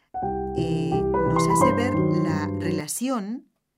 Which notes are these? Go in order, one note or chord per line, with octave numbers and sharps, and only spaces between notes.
F#5
C2 G4 G5
C3 E3
C2 G4 G5
B4 B5
C3 E3
C6
B5
G2 C5 C6
D#3 F#3
G2
F#3